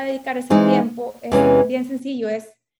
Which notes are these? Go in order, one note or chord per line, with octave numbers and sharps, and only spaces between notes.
E3 G#3 C4 D#4
E2 C3 E3 G#3 C#4